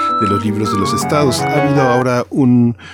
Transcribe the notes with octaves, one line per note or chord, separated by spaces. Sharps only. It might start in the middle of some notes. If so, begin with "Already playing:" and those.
Already playing: D4 E4 E6
B3
A#3
G3
A#3 E6
D6
C#3 C#6
D6
F#2 F#5
E5
E3
E5
C#3 F#5
C#4
A#4 G5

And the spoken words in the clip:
de los libros de los estados. Ha habido ahora un,